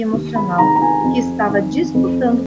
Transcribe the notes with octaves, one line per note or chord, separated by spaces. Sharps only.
D#2
B5
D#3 A#5
A#5
G#5
F2
D#3
F2